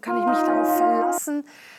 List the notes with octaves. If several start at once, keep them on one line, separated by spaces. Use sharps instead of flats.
F4
D#4
C#4
F4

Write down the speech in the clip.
Kann ich mich darauf verlassen,